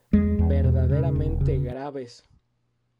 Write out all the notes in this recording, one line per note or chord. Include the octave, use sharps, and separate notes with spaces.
E2 G#3
E2
B2
C#3
E1
C#3